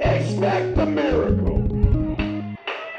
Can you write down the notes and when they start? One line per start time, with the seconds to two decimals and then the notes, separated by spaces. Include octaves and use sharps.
0.05 A#2 D#3
0.29 G#3
0.52 F#4
0.75 G#2 D#4
1.00 D#4
1.11 E2
1.24 F#2 G#3
1.47 G#2 G#3
1.56 A#2
1.65 G#2
1.70 A#2 G#3
1.83 G#2
1.92 A#2 D#4
2.00 G#2
2.09 A#2
2.18 G#2 D#4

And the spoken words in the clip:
Expect the miracle.